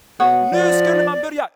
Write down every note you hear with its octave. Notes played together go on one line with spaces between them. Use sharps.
B2 C#5 F#5 D#6
F3 D5